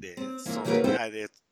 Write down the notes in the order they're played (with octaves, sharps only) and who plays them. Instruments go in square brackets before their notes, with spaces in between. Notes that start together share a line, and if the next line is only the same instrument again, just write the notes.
[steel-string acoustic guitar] C4
E3 A#3 C4 F4
C#3 E3 A#3 F#4 A#4 B4
B3 C4 E4 F4 A4 C5